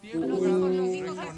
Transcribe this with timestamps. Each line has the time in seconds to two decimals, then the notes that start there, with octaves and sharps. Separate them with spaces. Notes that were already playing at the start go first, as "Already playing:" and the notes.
0.13 E3
0.23 C3
0.32 F#3